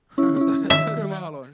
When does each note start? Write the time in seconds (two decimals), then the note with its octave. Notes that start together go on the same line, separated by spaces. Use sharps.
0.18 C#4 E4
0.36 C#4 E4
0.70 D#3 E5